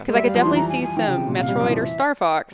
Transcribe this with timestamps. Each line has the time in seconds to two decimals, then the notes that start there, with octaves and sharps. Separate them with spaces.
0.08 G#3
0.14 G3 E5
0.24 G3
0.28 F5
0.34 F3
0.41 E3 C6
0.55 E3 A#5
0.69 G#5
0.83 G#5
0.97 E3 G5
1.07 C#3
1.18 C3
1.28 A#2
1.38 C3 F5
1.48 G3
1.60 F3
1.69 E3
1.80 E5